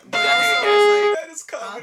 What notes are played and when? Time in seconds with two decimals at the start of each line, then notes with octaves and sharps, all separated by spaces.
0.13 F5
0.65 G#4